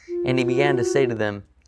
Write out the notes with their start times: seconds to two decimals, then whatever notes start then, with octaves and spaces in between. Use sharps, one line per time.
0.08 F4
0.43 F#4